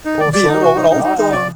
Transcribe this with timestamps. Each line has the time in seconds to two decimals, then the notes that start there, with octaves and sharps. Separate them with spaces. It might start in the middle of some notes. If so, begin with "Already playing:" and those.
0.05 D#4
0.20 D5
0.33 D5
0.48 D#4
0.62 F#4
0.76 D#4
0.90 D#4
1.04 D#4
1.18 D#4
1.32 D5